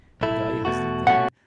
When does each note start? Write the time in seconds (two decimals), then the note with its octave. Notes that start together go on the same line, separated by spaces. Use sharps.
0.21 B1 A2 A3 E4
0.65 E2 B2 A3 F#4
1.07 B2 A3 C#4 F#4 F#5